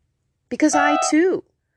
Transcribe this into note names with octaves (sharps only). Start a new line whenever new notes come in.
D#5 E5 F#5 G5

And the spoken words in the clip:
Because I too